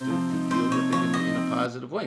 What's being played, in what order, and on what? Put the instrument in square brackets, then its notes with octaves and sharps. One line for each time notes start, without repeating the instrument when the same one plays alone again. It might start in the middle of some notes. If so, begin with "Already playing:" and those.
Already playing: [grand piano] C3 C4 [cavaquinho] C5
[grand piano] F3
D#4
[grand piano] C4 [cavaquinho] C5
[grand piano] C3 [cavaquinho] C#5
[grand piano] F3 [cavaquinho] C#5
[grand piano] D#4 [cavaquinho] D#5
[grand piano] C4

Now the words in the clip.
to, to deal with it in a, in a positive way.